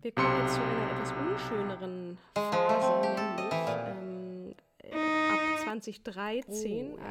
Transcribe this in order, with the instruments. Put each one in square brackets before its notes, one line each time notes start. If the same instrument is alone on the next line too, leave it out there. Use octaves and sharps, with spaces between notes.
[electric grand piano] B1 C3 C6 C#7
[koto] G#3
F3
A3
C4
G4
A4
D#5
E3
A#2
[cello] D#4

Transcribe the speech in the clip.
Wir kommen jetzt zu einer etwas unschöneren Phase, nämlich ähm, äh, ab 2013, Oh, ja.